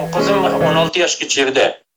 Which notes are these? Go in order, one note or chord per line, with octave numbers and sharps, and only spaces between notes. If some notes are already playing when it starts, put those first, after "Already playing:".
Already playing: E3
G#3 C#4
E3